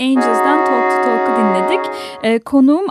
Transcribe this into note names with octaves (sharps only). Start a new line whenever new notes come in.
C#4 D#4 F#4 G#4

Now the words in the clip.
Angels'dan Talk to Talk'u dinledik. Ee, konuğum